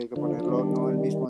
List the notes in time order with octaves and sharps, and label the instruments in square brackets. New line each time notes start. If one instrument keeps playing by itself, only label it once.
[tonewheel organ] D3 F3 [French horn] D4
[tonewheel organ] F3
D#3 G3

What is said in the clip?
hay que ponerlo no el mismo